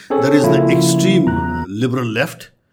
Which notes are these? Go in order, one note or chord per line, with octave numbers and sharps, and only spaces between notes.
C4 C#4 G#4 A4 C#5
C#3 F3 A#3 E4 F4
E2 A#5 F#6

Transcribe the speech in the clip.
there is the extreme liberal left